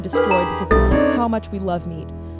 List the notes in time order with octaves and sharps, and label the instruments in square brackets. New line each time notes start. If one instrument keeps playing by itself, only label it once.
[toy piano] D4 A#4 B4 [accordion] G4 G#4 B5
[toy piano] A#5
[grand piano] E1 G3 A6 [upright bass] B1 [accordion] F3 A3 [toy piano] A4
[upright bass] C#3 [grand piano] C4 D4 D#4 [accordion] C#5 D5